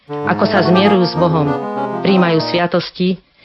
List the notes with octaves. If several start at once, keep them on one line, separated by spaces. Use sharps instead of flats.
D3
G#2
A3
G#2 F4
F#4
F3 G4
A#3 G#4
F3
F2 D#4
C#3
B3 D4
G#3
C3 C#4
F3
C4 D4
D#4
A3 E4
A#2 D#4